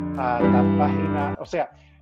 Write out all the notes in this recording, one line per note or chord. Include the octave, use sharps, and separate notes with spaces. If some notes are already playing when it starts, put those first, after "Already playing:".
Already playing: F2 D3 D4
G2 E3 G3